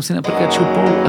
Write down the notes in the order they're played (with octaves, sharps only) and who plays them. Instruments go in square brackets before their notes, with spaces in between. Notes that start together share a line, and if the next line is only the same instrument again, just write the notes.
[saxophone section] F#2 D#3 F#3 A#3 [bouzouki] G#3 B3
[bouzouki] G#3
G#3 B3